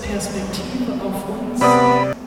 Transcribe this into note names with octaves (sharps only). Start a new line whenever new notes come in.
C3 B3 D5 B5 D#6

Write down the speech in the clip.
Perspektive auf uns